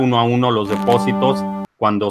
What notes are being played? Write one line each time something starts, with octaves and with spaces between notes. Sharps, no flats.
G3 D4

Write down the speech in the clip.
uno a uno los depósitos cuando